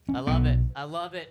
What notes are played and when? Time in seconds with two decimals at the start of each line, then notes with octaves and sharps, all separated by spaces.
0.09 C#4
0.27 B1 B3